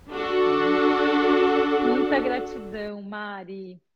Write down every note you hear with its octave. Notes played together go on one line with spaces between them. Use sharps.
D4 F#4 A4